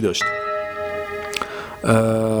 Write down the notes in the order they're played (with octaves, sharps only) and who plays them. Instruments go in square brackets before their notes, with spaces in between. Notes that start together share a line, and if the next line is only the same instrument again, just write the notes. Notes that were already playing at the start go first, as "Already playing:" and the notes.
[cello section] G#4 D#5 [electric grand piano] E6 A#6 B6